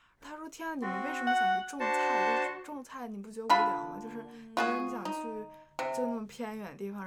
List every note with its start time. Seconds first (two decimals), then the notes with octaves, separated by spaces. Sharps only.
0.82 C4 F#4
1.27 F#5
1.80 D4 F#4 C5 A5
3.50 D3 F4 B5
4.57 F4 F#4 G#4
5.05 D#4
5.79 C3